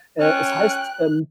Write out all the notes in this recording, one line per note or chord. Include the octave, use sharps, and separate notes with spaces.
C#4 G5 F#6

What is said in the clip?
Äh, es heißt ähm,